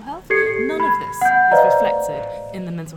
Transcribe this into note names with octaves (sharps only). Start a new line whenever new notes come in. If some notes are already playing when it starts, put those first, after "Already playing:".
G4 A4 G#6 C7 C#7
B5 G#6
F#5 G6
B4 C5 D5 D#5 F5 A#5